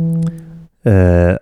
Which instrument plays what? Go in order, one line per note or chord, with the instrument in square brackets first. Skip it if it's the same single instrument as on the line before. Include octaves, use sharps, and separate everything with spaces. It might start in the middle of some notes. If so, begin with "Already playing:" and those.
Already playing: [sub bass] E3